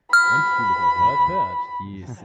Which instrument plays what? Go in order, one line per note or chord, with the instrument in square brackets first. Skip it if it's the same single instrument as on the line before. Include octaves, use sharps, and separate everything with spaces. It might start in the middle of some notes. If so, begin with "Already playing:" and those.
[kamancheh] B5 [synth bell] F6